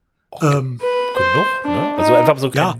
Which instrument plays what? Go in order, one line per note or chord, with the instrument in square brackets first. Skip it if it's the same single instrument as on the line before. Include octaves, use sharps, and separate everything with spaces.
[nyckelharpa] B4
C5
D4
D#4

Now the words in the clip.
Ähm, genug, ne? Also einfach so einen ja.